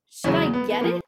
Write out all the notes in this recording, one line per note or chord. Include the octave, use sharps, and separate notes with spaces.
E2 C#3 F#3 C#4
B3
B3
A#3
F3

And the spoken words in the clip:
Should I Mm. get it?